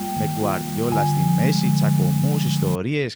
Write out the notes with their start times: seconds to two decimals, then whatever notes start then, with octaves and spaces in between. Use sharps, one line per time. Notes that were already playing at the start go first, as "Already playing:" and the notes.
Already playing: G3 A#3 F4 G5
0.17 D#3
0.42 F4
0.67 G3
0.92 D3 G#5
1.17 F3
1.41 G#3
1.67 D3
1.92 D3